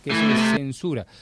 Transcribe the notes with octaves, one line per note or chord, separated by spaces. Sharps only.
E3 A3
A2
B2
C3